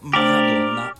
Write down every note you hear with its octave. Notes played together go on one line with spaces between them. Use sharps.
A3 D4 G4 A#4 C5 D5